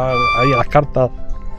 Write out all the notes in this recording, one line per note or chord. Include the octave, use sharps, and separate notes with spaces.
D6